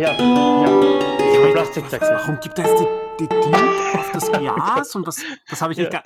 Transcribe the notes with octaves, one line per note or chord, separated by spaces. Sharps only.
G#5
B3
D4
G3
C#4
A#5
G#4
A#5
D#4
A4
A4
G4
A4